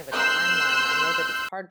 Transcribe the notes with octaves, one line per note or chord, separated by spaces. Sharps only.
C6 E6 F#6 G6